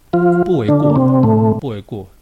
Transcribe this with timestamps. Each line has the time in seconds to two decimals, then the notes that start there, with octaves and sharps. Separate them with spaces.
0.13 F3 F4
0.68 D3 D4
0.90 A#3
0.96 C3 C4
1.23 A2 A3